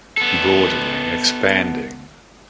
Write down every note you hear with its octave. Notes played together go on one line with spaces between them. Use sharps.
B3 A4